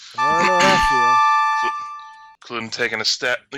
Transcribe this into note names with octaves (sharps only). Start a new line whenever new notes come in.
A5 D6